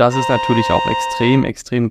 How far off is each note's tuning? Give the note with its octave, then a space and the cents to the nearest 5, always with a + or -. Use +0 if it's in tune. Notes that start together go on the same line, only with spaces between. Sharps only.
C5 -10 A#5 +0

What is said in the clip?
das ist natürlich auch extrem, extrem